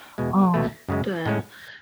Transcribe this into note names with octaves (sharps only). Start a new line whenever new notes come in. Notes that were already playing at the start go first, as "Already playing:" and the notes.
E2 B2 G#3
C#2 B2 A3
F#2 C#3 G#3
A2 G#3 C#4